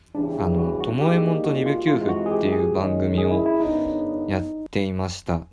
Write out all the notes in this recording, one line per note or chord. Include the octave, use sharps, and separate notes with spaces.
E2 C#3 E3 G3 D4
F#4
F#4
G3 A#3 D#4 G4 G#4
F#4
F4
C3 E3 G#3 F4
F#4
G#4
G4
G#4
F#2 D#3 G#3 C#4
G#4
E4
E4
F#2 C#3 F#3 B3 D4 D#4